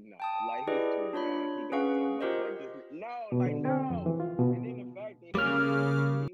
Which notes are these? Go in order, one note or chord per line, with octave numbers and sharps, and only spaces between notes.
G5 A5 D#6
E4 G4 G#4 B4 D5 D#5
D4 F4 C#5 B5
C#4 G#4 B4 F5 F#5 C#6
F4 G4 A#4 C5 D#5
B2
D3
C4
F2
E3
F4
B2
C#3 G3 A#3 D6 F6